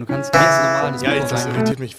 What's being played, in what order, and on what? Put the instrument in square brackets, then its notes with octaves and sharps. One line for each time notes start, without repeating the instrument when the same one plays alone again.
[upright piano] C#4
[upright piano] C#3 [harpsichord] E3
[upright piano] C#3
B3
C#4
B2
A3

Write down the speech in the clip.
Du kannst ganz normal in das ja, Mikro ich, das rein. irritiert mich.